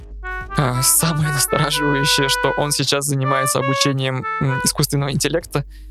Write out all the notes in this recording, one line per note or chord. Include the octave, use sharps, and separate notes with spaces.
F#4
G4
E4
D4
F#4
A4
B4
D5
C#5
A4
B4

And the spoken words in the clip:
а, самое настораживающее, что он сейчас занимается обучением искусственного интеллекта,